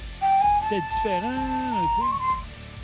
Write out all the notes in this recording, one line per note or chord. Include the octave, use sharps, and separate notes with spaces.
G5
G#5
A5
A5
A#5
C6
C#6
C6